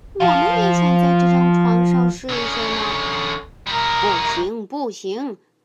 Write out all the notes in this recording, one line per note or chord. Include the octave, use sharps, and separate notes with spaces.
F3 F4
D3 C#4
G3 A#4